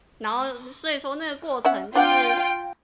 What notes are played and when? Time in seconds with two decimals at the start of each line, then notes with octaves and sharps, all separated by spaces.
1.65 C#4 E5 F#5
1.95 D4 F4 F#5 G5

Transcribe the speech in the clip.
然后所以说那个过程就是